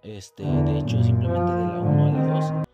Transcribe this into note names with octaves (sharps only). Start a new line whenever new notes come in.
E2 D3
F#2 A#2
F3
G#2 D3
D#3 C4